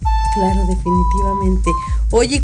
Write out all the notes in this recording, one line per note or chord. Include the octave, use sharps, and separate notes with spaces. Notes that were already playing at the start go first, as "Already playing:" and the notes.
A5
B5
C6